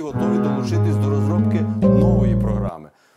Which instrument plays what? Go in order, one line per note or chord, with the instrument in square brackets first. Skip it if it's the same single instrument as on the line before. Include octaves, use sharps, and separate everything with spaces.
[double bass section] B2 G#3
G#2 G#3
[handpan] A3
[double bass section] A#1 [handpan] G3 C5 C#5